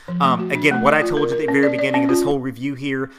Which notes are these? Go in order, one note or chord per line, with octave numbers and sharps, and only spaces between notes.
F3
A3
F#4
D4
A3
D5
F4
A#4
A#4
C#4
D5
D5
C#4
F4